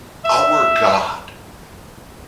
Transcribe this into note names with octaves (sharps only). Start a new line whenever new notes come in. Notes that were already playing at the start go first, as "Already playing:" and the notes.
E5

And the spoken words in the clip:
our God.